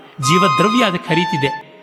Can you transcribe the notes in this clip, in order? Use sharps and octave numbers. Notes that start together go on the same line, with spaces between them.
C6 D#6
A5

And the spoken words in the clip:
ಜೀವದ್ರವ್ಯ ಅದಕ್ಕೆ ಹರಿತಿದೆ